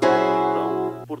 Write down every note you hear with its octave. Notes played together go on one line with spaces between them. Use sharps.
F#3 C#4 E4 F#4 G#4 C5